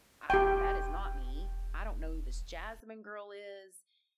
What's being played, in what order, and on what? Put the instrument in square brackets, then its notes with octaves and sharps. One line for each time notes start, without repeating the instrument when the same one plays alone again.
[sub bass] E1 [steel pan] G4 G5